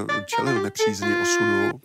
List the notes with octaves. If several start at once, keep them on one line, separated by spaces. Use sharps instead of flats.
D5
A#4
F4
G4
A4
F4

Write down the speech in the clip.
čelil nepřízně osudu.